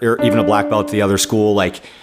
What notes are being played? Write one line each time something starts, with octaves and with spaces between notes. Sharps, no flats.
D4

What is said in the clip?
or even a black belt at the other school like